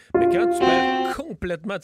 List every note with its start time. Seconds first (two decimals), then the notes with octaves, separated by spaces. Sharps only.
0.14 F4
0.60 C4 F#4